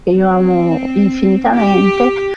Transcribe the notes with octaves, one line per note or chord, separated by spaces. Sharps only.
C4
G4